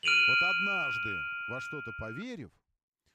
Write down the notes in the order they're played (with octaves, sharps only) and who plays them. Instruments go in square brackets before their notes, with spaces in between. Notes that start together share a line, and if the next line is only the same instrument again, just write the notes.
[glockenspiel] F6 D7 D#7 F7 F#7